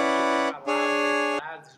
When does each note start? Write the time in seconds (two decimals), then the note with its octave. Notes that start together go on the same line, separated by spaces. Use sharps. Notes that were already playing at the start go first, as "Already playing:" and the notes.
Already playing: C#4 E4 B4 D5 F#5
0.67 D4 G#4 C#5 G#5